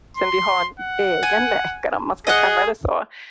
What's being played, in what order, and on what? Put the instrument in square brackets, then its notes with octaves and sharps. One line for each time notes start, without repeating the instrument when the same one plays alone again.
[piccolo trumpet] C6
F#5
[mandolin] G#5
[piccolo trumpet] G#4 [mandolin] D#5 F#5